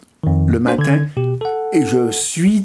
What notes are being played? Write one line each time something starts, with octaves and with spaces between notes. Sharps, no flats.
F2 D#3
A#3 D4 F#4 C5
D3 G#6
B2 G4
A4 F#5